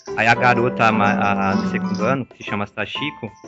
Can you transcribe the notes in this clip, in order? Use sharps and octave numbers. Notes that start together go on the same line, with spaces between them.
G4
A4
E2 B2 G3 B4
E2 B2 G3 A4
A2 F#3 A3 C4 F#4